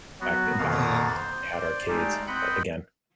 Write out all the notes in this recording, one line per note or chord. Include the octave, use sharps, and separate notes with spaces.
F#3 B3 F#4
F2 B2 D#3 A#3 F5 A6
C5
C5 D5
G#3 A3 D#4 G4 D5 F5
C4 D#5 F#5 B5 G6